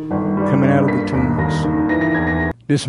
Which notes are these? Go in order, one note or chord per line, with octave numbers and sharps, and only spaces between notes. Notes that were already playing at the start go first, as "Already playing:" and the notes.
Already playing: D#3
G1
G3
G2
A#3 B6
D#2
D#2 A#6
D#3
E3 A#6
A#6
E2 G#6
A#6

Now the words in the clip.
coming out of the tombs. This